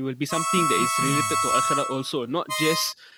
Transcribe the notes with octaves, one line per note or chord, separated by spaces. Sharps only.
E5 C#6
D#5 C6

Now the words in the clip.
will be something that is related to akhirat also, not just